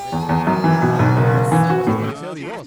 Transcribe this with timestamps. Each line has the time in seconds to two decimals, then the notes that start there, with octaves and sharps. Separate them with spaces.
0.12 E2
0.29 E2
0.47 F#2
0.64 E3
0.82 B2
0.99 B1
1.17 F#1
1.34 F#1
1.52 E3
1.70 F#4
1.87 A2